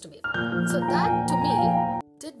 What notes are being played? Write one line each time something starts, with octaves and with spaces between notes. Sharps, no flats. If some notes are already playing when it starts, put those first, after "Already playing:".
F6
A#2 G6
F3 F6
A#2 G6
A#5
F3 G5
G#5
A#2 G5
F3
A#5
A#2 G#5
G5
F3 F5
G5
A#5